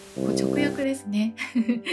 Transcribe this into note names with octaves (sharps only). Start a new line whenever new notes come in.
C2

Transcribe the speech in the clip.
これ直訳ですね。